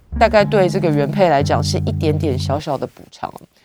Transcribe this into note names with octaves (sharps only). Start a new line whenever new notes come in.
C#2 A#3
D3 G#3
F#2 D3 G3